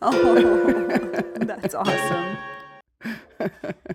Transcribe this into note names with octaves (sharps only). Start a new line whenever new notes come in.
F4 B4 C5 D5
C#5 G5 A#5 C#6